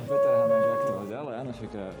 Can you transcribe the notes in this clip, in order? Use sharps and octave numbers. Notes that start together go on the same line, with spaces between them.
C#5
C#5